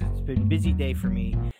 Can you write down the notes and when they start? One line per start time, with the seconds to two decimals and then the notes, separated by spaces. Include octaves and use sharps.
0.01 F#1
0.36 G2 G#3 A3
0.64 D#2 G#2 F#3
1.03 E1 F#3
1.32 G#1 A#2